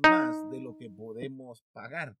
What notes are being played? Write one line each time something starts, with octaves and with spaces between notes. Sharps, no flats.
D#4